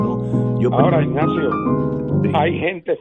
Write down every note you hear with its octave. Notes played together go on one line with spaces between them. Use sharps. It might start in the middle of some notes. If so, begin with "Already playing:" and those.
Already playing: B1 B2 G#3 B3 C6
B1 B2 G#3 B3
F2 D3 F3 B3 D6
F2 D#3 G#3 D#6
F6
D6
D2 C3 D#3 G#3 B3 C6
G1 G2 F3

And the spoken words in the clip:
¿no? Yo Ahora, pertenezco- Ignacio, Sí. hay gente